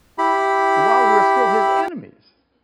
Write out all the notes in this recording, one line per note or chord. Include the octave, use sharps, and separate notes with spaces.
E4 G4 B5